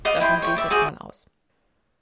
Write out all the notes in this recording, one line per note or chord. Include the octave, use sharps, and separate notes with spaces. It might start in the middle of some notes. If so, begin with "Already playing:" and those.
D5 D#5 F5 F#5
E4 G5 C6
C#5 G5
D5 E5
F#4 G#4 C5 D5